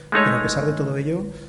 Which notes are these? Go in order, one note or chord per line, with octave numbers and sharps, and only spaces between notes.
G#3 A3 D#4 C#5